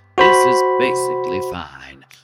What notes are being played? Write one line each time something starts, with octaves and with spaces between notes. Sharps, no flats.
F#4 C5 B5